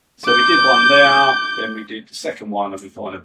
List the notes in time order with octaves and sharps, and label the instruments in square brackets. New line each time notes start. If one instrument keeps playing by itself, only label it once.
[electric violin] D6 G6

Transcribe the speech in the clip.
So we did one there, then we did the second one, and we kind of